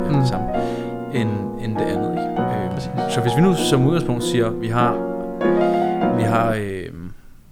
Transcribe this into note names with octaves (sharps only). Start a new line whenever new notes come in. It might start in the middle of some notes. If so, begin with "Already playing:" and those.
Already playing: F#3 B3 F4
G#5
F#5
D#5
B2 A#3 C#4 F4 F5
A#2 G#3 B3
F3 A#3 D#4 G#5
F#5
F5
B2 F#3 B3 F#5
D#3 F#3 A#3 D#4 F#5
F#5
G#5
F#5
A#2 F3 B3 D#4 F#5
F3 B3 F4
F#3 A#3 C#4 F4 F5
F3 G#3 B3 F4 C#5
D#5
F5
F5
F#5
A#2 F#3 B3 D#4 F5
F5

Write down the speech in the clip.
ja, Mm. mm. det samme, end, end det andet, ikke? Øh, Præcis. Så hvis vi nu som udgangspunkt siger, vi har, vi har øh,